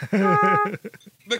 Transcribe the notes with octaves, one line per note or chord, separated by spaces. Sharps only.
G#4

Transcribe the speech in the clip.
The